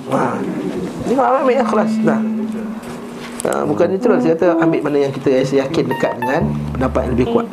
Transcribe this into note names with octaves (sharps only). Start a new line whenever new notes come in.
A3
G#2
B3
E4
E3
A#5
A5
D2
A#3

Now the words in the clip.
Ha. Jadi kalau abang ambil ikhlas. Nah. Ha, bukan itu lah. Saya kata ambil mana yang kita rasa yakin dekat dengan Pendapat yang lebih kuat.